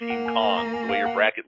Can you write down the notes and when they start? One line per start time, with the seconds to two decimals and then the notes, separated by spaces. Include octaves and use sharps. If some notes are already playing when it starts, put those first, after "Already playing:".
Already playing: A#3
0.10 F#5
0.26 G#5
0.42 G#5
0.57 A#5
0.73 G#5
0.89 F5
1.06 F#5